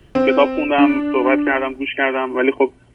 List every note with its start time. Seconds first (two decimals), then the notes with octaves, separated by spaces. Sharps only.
0.15 C4
0.78 D4